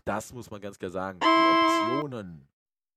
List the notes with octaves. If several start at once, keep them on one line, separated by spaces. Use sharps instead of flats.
E4 C6